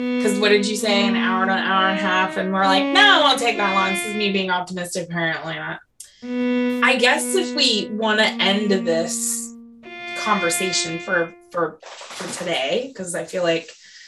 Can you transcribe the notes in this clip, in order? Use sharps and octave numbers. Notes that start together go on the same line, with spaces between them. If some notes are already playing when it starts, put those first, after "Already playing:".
Already playing: B3
A#3
D#4
C#4
F4
B3
B3
A#3
F4